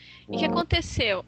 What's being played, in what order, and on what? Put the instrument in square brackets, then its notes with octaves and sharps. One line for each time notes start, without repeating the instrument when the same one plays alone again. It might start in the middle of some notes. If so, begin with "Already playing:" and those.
[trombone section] G#2 F#3 A#3